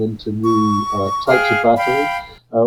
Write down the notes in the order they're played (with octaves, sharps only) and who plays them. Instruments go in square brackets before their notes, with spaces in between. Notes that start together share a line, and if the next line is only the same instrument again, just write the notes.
[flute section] C#6
G#4 F5 G5 F6
F5 G5 B5